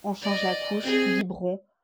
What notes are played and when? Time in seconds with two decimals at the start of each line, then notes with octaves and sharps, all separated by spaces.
0.22 D5 D#5
0.83 C4 G#4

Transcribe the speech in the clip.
On change la couche, biberon,